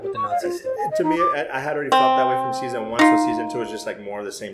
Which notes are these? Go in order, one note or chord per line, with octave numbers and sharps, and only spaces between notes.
G4
C#6
F5
F4
C5
G#5
D#5
D#4
D6
C4
D#4 F4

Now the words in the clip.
with the Nazi stuff. to me, I, I had already felt that way from season one, so season two is just like more of the same